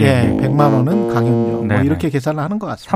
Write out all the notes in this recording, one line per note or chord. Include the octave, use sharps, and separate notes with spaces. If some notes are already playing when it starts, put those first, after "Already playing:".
G#1
A2
A#2